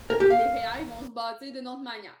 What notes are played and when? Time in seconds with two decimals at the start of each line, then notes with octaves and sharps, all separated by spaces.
0.10 A#4
0.20 G4
0.30 F5